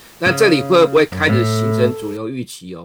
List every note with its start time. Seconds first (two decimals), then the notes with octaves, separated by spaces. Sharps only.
0.26 C#3
1.12 F#2
1.29 A2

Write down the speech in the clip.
但这里会不会开始形成主流预期哦？